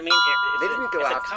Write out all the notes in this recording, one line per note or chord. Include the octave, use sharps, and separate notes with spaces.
B5 D6 F6